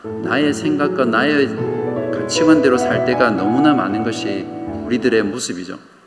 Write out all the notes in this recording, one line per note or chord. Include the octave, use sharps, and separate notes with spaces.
A2 A4
F#3
A2
F#3
F#3 G#4
A3
A3
A2
B2 A4
G#4
A4
B3
D5
E4 C#5
G#3
E4 B4
E4
B3 F#5
E5
D5
B2 E5
D4 G#5
E3
F#5
G#5
B3 F#5
F#5
D4
A2 F#5
E3
D4
E3
D2
A3
A3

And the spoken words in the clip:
나의 생각과 나의 가치관대로 살 때가 너무나 많은 것이 우리들의 모습이죠.